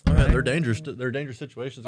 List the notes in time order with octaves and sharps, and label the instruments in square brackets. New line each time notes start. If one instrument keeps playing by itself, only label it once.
[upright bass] E2
B2
D#3